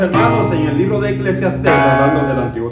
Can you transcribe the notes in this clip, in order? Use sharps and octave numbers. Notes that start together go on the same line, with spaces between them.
A2 C3 D#4 G4 G#4
C#3 B3 E5